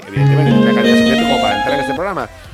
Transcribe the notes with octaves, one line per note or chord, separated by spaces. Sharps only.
C#3 G#4
A#3
G#3 C5
A#3 D#5
A#3
F5
C4
G#5
C4